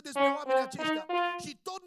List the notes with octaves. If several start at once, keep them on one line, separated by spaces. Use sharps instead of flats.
C#4
C4
D#4
F4